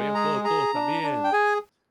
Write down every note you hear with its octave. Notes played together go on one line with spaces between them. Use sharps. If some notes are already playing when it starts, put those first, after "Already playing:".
Already playing: G#3
G#4 A#5
G#4 A#5
D4
D4
G5
G#4 G#5